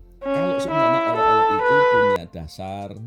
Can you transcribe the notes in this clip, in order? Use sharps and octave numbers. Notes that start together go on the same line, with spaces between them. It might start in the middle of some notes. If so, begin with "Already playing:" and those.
C#4
E4
A4
B4